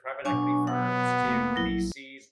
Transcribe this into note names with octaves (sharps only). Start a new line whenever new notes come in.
B2 F#3 D4 G#5 C#6
B3 F#5
F1 A3 A#3
A#1 F#3 E4